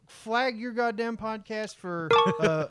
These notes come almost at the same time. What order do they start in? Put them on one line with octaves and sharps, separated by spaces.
A#4 D6 A5 C#6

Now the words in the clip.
flag your goddamn podcast for uh,